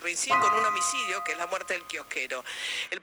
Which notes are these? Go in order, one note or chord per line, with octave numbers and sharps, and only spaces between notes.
F5 C6 D#6 B6 D#7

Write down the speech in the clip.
reinciden con un homicidio, que es la muerte del kiosquero. El